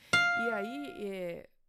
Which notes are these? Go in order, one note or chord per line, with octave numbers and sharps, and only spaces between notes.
F5